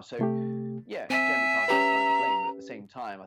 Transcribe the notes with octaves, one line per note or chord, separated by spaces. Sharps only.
C3 A3 G4
C4 E5 G#5
C#4 G4 B4 A#5